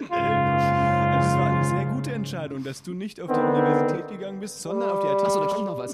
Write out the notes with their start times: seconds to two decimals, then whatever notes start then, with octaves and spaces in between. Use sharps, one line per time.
0.12 F#1 G#2 C#3 F4
3.29 D3 D#3 B3 C4
4.67 G3